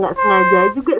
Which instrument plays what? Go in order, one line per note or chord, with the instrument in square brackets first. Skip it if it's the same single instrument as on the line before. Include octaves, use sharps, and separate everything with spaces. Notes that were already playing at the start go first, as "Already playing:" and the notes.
[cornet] C5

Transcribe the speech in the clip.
nggak sengaja juga